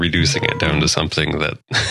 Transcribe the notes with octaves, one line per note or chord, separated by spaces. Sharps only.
C#3
A#4
B5
E3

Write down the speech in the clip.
reducing it down to something that